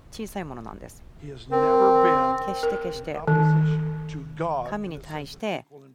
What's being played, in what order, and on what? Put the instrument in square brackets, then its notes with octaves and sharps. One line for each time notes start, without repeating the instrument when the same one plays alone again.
[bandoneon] C4 [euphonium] A#4
[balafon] A#4
D#3